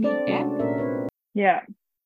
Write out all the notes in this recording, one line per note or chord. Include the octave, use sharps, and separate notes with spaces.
C4 D4 A4 D5
C3 A3 C#4 F#4 A4
G#3 D4
A#2 C#4 A#4 E5
C4 B4 C#5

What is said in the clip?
die app? Ja,